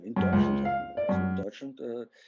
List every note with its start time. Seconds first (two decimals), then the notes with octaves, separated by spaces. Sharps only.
0.16 F#2
0.33 C#2
0.65 F5
0.97 D5
1.09 F#2